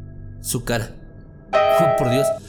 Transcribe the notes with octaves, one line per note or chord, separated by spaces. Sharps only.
G#4 D#5 E5 G5